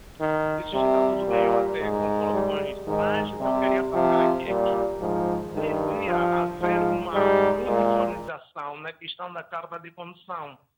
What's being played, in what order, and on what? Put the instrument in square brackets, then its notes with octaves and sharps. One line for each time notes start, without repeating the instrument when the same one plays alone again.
[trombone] D#3
[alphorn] C3 [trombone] G3
[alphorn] A#2
G#2
[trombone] G3
[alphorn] G#2 [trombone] D#3
[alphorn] C3 [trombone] G3
[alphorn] C3 [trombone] F3
[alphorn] A#2 [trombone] G3
[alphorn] G#2 [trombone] F3
[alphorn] G2 [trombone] D#3
[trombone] F3
[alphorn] G#2 [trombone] F3
[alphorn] G#2 [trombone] G3
[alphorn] A#2 [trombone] G#3